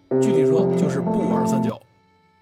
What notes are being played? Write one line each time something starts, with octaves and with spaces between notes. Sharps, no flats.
C3
C3
F2
F2
A3
A3